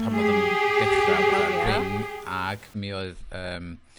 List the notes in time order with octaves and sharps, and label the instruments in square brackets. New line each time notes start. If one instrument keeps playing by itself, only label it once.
[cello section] G4 G#4